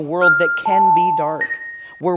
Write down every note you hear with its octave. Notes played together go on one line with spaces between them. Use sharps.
F6
A5
A#6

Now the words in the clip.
world that can be dark, where